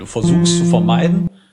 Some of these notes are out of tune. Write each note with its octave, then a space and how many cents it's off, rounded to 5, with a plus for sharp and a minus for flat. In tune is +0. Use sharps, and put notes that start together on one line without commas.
F3 -25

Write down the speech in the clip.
Du versuchst zu vermeiden,